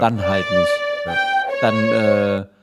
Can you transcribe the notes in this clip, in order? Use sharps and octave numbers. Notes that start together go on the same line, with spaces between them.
D5
G5
C#5